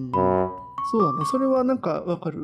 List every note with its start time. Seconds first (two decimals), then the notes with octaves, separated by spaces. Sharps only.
0.14 F#2 B5
0.78 C#6
1.00 D6
1.21 C#6